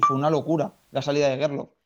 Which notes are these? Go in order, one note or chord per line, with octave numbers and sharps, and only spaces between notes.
D6